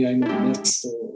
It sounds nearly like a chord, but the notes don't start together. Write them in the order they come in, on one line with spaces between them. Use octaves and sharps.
D4 E4 G4 G#3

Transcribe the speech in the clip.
ja imam nešto